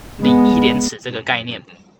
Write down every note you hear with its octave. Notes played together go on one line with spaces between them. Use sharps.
G#3 B3